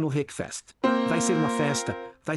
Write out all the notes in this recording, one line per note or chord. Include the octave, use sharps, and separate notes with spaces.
A#3 C4 F4 A#4